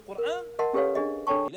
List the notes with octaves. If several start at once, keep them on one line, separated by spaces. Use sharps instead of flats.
A#4
A#4 D#5 F#5 A5 C6
C#4 G4 A4 B4 C#5 F5
D4 G#4 D#5
D4 A4 C#5 G5 A5 C#6